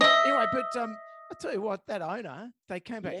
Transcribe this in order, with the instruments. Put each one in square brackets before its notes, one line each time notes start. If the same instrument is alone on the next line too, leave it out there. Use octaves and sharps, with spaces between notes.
[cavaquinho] D#5 E5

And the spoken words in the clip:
anyway, but um, I tell you what, that owner, they came back yeah.